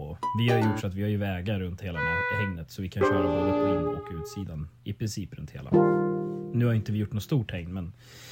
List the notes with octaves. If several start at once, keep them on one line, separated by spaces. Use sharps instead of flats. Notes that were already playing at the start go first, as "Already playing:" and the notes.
B5
G4 D#5 G5
A2 D4
B4
A#1 D4 G4 G#4 C5
D#3 G3 F4 A#4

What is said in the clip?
Och vi har ju gjort så att vi har ju vägar runt hela hängnet så vi kan köra både på in och utsidan. I princip runt hela. Nu har inte vi gjort något stort hägn men